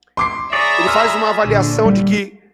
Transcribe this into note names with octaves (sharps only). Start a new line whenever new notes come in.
C6 D6 C7
G#4 C#5 D5 E5 A#5 B5
C6 E6 F6
A#1 D3
G3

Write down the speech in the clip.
ele faz uma avaliação de que